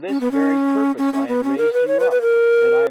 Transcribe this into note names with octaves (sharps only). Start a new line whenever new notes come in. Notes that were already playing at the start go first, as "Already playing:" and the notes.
C#4
B3
C#4
C#4
C#4
B3
C#4
A#4
B4
C#5
B4
B4
A#4